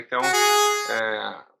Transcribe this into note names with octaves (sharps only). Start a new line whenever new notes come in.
F#4
G#4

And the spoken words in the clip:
Então é,